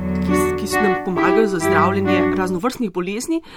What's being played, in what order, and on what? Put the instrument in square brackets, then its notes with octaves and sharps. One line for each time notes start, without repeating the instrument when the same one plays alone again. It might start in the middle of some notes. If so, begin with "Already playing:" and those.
Already playing: [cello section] E2 D3 F#3
D4 F#4
D4 F#4
E4 G4
G2 F#3 E4 G4
D4 F#4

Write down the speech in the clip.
ki, ki nam pomagajo za zdravljenje raznovrstnih bolezni,